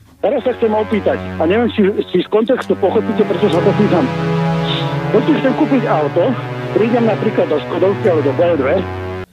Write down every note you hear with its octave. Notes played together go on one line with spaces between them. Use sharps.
F#2
G2
C#3 E3
C#3 E3
D3
C#3
C#3
B2
C#3
B2
A2
F#2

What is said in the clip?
Teraz sa chcem opýtať, a neviem, či, či z kontextu pochopíte, prečo sa to pýtam. Keď chcem kúpiť auto, prídem napríklad do Škodovky alebo do BMW